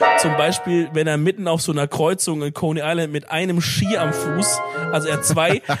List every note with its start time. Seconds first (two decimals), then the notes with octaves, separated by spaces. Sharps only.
0.01 A#4 C5 D5 E5 F#5 A#5
3.84 D#5 E5
3.96 F2 B2 C#4
4.38 G#4 D#5 F5 C6
4.73 D3 E3 F6
5.08 C#5